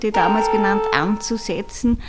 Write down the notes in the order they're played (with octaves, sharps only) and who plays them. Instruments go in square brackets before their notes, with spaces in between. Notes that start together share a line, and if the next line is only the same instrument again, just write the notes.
[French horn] A4 [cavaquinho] A#4 G5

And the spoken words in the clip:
die damals genannt, anzusetzen.